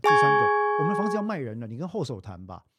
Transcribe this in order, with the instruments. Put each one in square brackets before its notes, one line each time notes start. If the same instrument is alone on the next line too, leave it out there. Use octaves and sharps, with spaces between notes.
[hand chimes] G#4 G#5 C#6 G#6